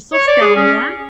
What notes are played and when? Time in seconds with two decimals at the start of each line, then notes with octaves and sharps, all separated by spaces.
0.13 C#5
0.28 D5
0.41 G#4
0.56 C#4